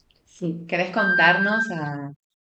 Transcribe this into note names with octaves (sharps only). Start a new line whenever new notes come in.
G6